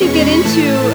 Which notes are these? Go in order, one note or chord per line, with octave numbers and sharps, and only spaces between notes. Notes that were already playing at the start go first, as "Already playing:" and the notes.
Already playing: E2 B2 G#3 C#4 C#6
B5
A2 E3 A3 A5